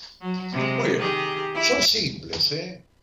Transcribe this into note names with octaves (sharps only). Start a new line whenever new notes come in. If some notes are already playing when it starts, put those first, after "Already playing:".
F#3
C3 G#3
D#3 G4 G#4
E4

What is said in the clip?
Muy bien. Son simples, ¿eh?